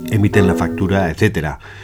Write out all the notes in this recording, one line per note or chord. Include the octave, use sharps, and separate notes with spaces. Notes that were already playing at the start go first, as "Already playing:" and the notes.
Already playing: E3 B3 F#4
B3 E4 G#4 B4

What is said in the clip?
emiten la factura, etc.